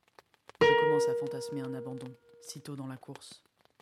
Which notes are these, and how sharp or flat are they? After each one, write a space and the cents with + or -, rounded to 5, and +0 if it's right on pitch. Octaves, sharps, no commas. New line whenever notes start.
A#4 +25